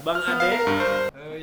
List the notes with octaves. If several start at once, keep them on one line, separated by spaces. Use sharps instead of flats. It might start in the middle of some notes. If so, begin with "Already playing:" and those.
F6
B3
F5
A#4
G2
C5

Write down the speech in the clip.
Bang Ade. Hei.